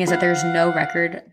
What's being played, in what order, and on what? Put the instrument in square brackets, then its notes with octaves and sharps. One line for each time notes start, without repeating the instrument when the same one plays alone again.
[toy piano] F4 [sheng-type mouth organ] F5 [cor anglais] F#5